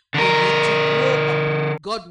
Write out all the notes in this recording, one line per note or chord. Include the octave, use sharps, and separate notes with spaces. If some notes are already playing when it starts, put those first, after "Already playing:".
D3 A#4